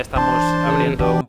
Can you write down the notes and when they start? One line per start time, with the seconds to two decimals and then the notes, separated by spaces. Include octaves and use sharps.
0.16 E3 D4 C5 A5
0.99 E3 D4 G4 D5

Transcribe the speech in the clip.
estamos abriendo un